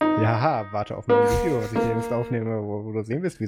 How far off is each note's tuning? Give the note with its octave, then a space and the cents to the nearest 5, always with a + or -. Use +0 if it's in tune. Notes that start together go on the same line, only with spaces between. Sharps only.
D#4 +5
A#3 +45
A#3 -5